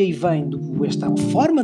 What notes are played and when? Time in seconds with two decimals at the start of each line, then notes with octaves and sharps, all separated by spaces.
0.09 A#3 F4
0.26 D#3
0.42 A#3 F4
0.57 D3
0.73 F3 G#3 D4 G4
0.89 D3
1.06 F3 G#3 D4 G4
1.22 A#2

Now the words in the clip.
aí vem, esta forma